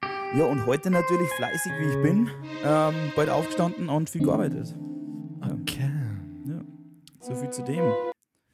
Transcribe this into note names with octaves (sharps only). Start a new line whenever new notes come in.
G4
C5
G#5
C#3
D#4 C5
D3 E3 A3 C4 D4 D#4
B3
F4 B4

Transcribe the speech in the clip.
Ja, und heute natürlich fleißig, wie ich bin, ähm, bald aufgestanden und viel gearbeitet. Ja. Okay. So viel zu dem.